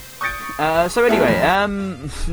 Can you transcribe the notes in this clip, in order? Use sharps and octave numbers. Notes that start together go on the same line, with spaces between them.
C#6 D#6 G6 A6 C#7 D7
A3 B3 E4 F4 G#4 A4
F2 F4